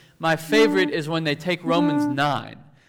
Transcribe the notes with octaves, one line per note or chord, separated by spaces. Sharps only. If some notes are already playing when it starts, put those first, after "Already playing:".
D4
C4
D4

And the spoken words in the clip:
My favorite is when they take Romans 9.